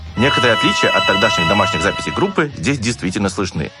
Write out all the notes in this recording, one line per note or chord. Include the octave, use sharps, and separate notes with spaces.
E5 B5 E6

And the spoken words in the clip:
Некоторые отличия от тогдашних домашних записей группы здесь действительно слышны.